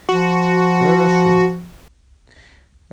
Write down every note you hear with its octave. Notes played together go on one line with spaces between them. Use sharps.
F3 F#4